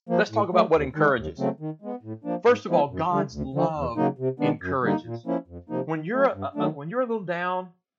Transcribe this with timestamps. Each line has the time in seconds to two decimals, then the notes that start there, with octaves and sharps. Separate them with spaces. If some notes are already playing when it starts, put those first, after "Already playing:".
0.09 F3 A#3
0.30 A2
0.52 F#3 A3
0.74 D#2
0.95 D#3 G#3
1.17 D#2
1.38 C#3 F#3 A3 C4
1.60 D#3
1.82 G#3 B3
2.03 A2
2.24 F3 A#3 D4
2.46 G#2
2.68 F3 G#3 B3 E4
2.89 F#2
3.11 D3 G3
3.32 D2
3.54 D3 F3
3.75 E2
3.96 C#3 F#3 A#3 D#4
4.18 C3
4.40 D#3 G#3 B3 D4
4.61 F#2
4.83 D3 G3 A#3 D#4
5.05 A#2
5.26 F3 A#3 C#4 E4
5.48 F2
5.69 C3 F3 A#3 D#4
5.90 D#3
6.12 F#3 A3
6.33 G2
6.55 D#3 F#3 A3 D4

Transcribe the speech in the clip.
let's talk about what encourages. First of all, God's love encourages. When you're, a, a, when you're a little down,